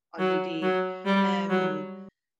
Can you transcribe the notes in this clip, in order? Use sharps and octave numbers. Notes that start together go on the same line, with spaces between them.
F#3
F#3
G3
F#3